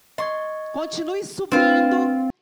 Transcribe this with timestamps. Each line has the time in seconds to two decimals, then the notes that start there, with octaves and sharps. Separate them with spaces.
0.18 D#5 C6 C#6 G#6
1.52 A3 C4 D4 F4 B4